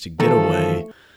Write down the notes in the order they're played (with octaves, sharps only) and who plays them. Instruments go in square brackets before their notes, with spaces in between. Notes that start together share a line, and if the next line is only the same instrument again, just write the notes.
[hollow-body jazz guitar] E2 D#3 A#5 [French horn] F3 [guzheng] A3 [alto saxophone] A4